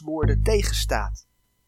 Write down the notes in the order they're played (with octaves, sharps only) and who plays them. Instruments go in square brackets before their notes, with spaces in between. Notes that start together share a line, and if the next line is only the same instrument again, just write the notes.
[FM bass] G#1